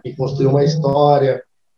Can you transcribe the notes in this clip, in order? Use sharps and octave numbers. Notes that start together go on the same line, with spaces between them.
C#3
C#3
D#3
D#3
E3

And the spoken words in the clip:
Quem construiu uma história.